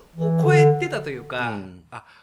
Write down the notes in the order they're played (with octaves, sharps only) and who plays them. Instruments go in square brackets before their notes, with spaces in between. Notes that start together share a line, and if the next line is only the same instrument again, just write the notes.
[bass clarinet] E3
D3